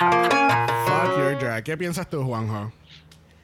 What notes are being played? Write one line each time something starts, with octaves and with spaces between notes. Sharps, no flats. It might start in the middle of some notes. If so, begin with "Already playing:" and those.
Already playing: F3
A#3
C#4 G#5
A#2
A#2
F#3
C#4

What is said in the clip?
fuck your drag. ¿Qué piensas tú, Juanjo?